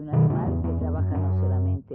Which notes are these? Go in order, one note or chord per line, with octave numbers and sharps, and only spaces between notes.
B2 D#3
A2 C#3
E2
E2
E2
F#2
F#2